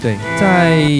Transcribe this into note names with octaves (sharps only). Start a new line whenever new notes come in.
C3 E3 B4